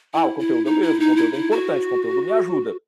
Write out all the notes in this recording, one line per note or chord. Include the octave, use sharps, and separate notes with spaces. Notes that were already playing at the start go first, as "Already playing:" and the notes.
E4
E4
D#4
E4
D#4
E4
E4
F#4